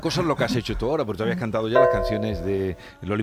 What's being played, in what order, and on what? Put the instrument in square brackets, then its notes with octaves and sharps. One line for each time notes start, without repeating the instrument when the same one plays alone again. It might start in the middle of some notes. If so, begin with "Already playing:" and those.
[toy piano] F#4 B4 C#5 D#5 E5